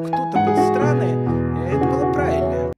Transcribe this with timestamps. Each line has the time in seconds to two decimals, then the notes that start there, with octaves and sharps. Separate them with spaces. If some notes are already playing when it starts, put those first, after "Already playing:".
Already playing: E3
0.13 G#5
0.35 G#2 F#5
0.47 G#4
0.57 F#4
0.81 B2 G#4
1.26 E2
1.72 C#3 G#4
1.81 F#4
2.02 F#4
2.17 E2 F#5
2.30 E5
2.41 C#5
2.52 B4